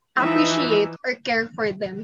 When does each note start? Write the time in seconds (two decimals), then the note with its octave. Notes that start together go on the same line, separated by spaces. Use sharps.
0.19 E3 F3 D#4 E5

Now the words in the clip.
appreciate or care for them.